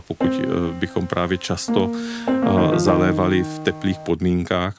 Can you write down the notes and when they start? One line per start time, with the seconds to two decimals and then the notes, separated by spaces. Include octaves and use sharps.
0.21 C4
1.68 A#3
2.28 C4
2.42 A#3
2.57 D#3
2.72 F3
2.87 D#3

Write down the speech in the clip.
pokud uh, bychom právě často uh, zalévali v teplých podmínkách